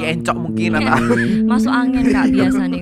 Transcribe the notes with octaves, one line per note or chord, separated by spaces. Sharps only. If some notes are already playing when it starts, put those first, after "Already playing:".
Already playing: A#2
A2
A#2
A3
C4